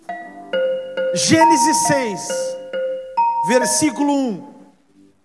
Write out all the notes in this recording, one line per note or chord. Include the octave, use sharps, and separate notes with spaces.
F5
C5
C5
A#5
F5
C5
C5
A#5
D#5